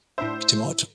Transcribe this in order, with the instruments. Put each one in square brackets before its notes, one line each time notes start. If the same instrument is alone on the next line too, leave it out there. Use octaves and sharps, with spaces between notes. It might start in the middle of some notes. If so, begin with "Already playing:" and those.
[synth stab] A2 D4 [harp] E4 E5 [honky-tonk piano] C5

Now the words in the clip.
Kitimoto.